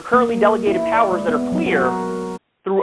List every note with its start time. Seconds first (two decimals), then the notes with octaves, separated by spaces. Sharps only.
0.14 A#3
0.67 E4
0.94 D5
1.12 G#3
1.28 B3
1.52 F#3
1.66 F#4
1.81 A#4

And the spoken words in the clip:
currently delegated powers that are clear through